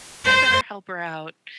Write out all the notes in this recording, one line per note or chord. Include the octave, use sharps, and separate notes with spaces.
C5